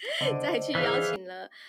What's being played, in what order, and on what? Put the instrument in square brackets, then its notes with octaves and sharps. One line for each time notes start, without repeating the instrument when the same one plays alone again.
[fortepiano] D3 [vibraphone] C5 D5 D#5
[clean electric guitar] E3 [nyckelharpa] G#4 F5 [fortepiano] F6